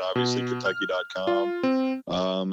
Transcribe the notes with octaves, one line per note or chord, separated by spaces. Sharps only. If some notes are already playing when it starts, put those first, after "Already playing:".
B2
F6
F4
C4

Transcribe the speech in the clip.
obviously Kentucky.com, um,